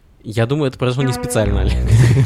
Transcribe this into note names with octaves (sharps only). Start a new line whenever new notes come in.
B3
B1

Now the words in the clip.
Я думаю, это произошло не специально, Олег.